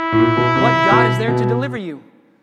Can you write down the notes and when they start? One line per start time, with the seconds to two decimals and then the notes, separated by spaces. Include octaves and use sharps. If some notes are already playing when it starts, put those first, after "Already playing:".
Already playing: E4
0.12 A2
0.19 A#2
0.37 B2
0.56 C3
0.91 B2
1.28 B2